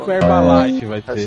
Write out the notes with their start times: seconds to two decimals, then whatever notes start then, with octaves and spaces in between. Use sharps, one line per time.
0.21 F2